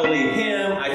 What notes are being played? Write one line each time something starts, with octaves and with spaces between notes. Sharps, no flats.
C#4 B4 E5 F5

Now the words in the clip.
believe him. I